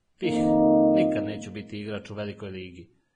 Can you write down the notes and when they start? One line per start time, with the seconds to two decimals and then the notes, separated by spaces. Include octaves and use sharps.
0.23 F2 D#3 A#3 D#4